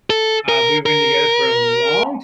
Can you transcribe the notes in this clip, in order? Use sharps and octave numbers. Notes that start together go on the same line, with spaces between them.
A4
A#4
A#4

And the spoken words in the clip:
Uh, we've been together for a long